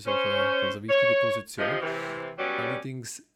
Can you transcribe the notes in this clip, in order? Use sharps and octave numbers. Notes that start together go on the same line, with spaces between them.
C#4 C5
C#5
C3 F3 D#5
C3 E3
F#3 G3 B3 C#4 G4 D5